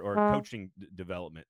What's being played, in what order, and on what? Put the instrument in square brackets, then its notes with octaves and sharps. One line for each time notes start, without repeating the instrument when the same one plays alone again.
[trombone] G#3